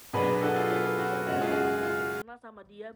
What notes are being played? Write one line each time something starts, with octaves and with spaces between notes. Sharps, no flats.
B2 F#3 B3 D4 G#4 B4
F#4 A4
F4 G#4
F4
F#4
F#2 C#3 G#3 C#4 F#4
F4 G#4
G#4
F#4
F4